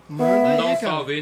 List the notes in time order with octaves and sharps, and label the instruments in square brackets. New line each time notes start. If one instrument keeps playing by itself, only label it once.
[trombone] B3 [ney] E5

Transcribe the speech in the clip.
manda Vamos aí, dar um cara. salve aí.